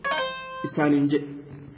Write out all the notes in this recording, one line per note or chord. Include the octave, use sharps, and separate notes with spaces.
C#5
D#4
C5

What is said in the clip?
إسانين جئ.